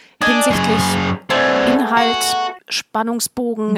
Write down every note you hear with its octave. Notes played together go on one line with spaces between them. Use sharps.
D4 D#5 G#5
F#2 G#4
A3 B3 C4 D4 G#4
F#4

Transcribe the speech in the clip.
hinsichtlich Inhalt, Spannungsbogen, mhm.